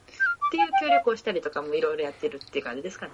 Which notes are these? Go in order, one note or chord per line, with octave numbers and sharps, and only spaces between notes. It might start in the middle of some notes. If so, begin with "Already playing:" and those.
G6
F6
D6
G#5
G5
F5